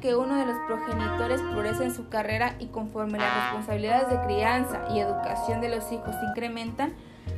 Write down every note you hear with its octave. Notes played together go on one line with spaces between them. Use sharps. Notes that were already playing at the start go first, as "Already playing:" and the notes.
D#4
F4
B2
B3
C#5
F4
A#5
G#3
F#5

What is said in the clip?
que uno de los progenitores progresa en su carrera y conforme las responsabilidades de crianza y educación de los hijos se incrementan,